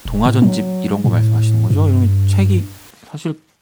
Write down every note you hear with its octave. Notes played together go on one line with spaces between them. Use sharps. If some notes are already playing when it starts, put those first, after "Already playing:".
D#1
A2
F#3
A2
G2